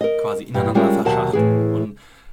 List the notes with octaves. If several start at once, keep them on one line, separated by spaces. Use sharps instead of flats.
A#4 D#5
G2 B2 E3
G3 G#3 C#4 F4 A#4
D#2 B2 F#3 A#4 A5
A2 E3 G#4